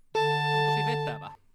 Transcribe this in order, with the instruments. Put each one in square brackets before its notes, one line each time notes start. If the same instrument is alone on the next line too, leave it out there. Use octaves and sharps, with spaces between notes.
[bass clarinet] D3 [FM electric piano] A4 [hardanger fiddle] A5